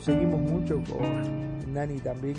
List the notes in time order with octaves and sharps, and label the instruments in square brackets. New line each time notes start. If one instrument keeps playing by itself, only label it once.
[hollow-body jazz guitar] E2 D4
C#3 D#4